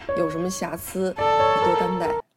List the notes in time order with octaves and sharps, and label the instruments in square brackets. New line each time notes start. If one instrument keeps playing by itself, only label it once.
[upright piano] C#5
[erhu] A4 [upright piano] D5
[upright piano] C#5
A#4
A#4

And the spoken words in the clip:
有什么瑕疵，你多担待。